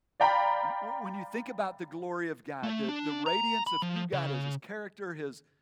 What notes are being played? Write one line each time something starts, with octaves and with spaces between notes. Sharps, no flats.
D5 F5 G5 A#5 B5
A3
D4
A#5
B5
F3
C#3